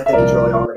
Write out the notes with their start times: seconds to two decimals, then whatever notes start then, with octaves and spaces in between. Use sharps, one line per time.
0.06 E5
0.13 C2 A#2 F3 A#4 D5